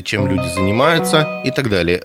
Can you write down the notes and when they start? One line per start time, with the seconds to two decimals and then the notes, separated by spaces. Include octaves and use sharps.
0.19 C3
0.38 D#5
0.57 C5
0.83 B4
0.99 F#3
1.21 D#5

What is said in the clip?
чем люди занимаются и так далее.